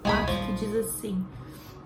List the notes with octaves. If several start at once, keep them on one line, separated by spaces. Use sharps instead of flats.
D#1 C2 G3 G#3 G#4 B5
A#1 E3 F3 G3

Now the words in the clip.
4, que diz assim: